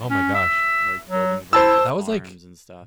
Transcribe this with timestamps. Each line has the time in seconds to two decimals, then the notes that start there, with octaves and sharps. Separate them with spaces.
0.10 C#4
0.35 E5
1.10 F#3
1.53 E4 C5 A5 E6